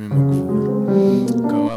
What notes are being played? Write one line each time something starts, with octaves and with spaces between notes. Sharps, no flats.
C#3
F#3
G#3
C4
G3
B2
A#3
D4